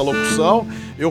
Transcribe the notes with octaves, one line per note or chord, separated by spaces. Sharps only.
A3 D4
A3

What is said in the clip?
a locução, eu